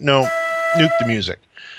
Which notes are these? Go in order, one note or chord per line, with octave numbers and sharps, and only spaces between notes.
E5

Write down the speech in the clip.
No, nuke the music.